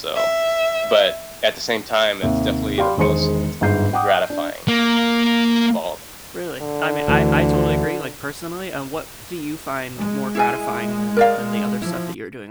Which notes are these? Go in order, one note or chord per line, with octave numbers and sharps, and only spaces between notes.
E5
D#2 C3 E5
G4 D5 F5 B5 C6
E1 D#3 G#3 C5 C6 C#7
G1 G#2 G6 C7
F#5 G5 D6 D#6
D4
A#3
D3
D2 E3
G#3
E4 G#4 G#5
A#4 D5 F5
F3 E4